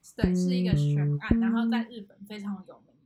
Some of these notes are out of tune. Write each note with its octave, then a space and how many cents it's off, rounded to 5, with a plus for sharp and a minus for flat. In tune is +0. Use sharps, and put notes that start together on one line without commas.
F#3 -40
D3 -15
A#3 -30